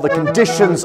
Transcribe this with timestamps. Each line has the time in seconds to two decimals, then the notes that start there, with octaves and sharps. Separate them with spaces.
0.09 E3 C#5
0.25 E3 D5
0.37 E5
0.40 E3
0.48 F#5
0.61 F#5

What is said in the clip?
the conditions